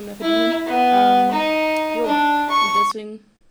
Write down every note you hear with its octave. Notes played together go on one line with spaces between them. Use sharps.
E4
B3
D#4
D4
C#6